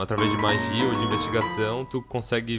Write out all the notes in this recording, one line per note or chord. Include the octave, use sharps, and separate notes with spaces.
F1 D#2 D#3 G#3 C#6
B5
A#2 G#3 C#4 A#5
G#2 F#3 B3 F4 B4 B5
C#6
F1 D#2 D#3 C#6
F3 B5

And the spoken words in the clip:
através de magia ou de investigação, tu consegue